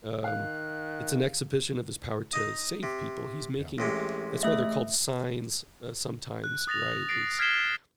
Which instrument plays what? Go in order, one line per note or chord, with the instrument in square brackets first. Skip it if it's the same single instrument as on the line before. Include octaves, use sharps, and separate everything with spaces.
[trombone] D#3 [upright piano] F5 [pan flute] F#6
[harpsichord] D#4 D#5
C3
A1 C3 G#3
[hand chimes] A3 E5
[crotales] F#6
D#6 A6 A#6 F7
A6 A#6 C7 D7
F6 G#6 B6 C7 E7 G7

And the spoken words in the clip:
Um, it's an exhibition of his power to save people. He's making, yeah. that's why they're called signs uh, sometimes, right? Is